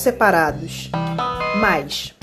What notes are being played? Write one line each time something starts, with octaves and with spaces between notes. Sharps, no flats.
E3 G3
B3 D#6 E6
D#5 C6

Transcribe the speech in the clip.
separados, mas